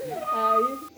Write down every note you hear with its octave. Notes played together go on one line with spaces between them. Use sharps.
F#5
E5
D#5
D#6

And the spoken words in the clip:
Aí,